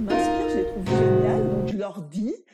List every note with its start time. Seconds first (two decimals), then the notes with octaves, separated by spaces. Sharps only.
0.10 D#4 F4 A#4
0.86 A2 C3 D#3 G#3 F#4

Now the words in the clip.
m'inspirent, je les trouve géniales, donc je leur dis,